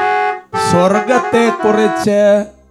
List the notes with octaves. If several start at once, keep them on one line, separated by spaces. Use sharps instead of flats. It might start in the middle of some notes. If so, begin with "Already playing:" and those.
Already playing: F#4 G#4
G4 A4
F#4 G#4
G#4
F4 G4
F#4 G#4
G4 A4
F4 G4
E4 F#4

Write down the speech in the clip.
സ്വർഗത്തെക്കുറിച്ച്